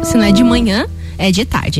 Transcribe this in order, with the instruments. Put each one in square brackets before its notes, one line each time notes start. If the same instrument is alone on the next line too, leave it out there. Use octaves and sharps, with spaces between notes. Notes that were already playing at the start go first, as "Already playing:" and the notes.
Already playing: [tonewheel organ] E4
[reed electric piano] C#3 G3 B3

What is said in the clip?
Se não é de manhã, é de tarde.